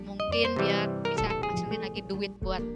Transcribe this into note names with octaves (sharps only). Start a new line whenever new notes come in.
D#5
D5
C5
C3 E3 G3
A#4
A4
A4
G#4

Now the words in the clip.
mungkin biar bisa ngasilin lagi duit buat